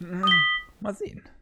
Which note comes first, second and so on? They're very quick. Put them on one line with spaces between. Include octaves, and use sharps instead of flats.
D#6 G7 B6